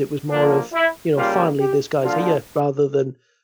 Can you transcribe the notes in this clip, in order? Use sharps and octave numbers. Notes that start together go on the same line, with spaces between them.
D3 F3 A#3 D4
E4
C#3 G3 A#3 F4
G4
D3 F3 A#3 F4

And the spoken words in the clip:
It was more of, you know, finally this guy's here rather than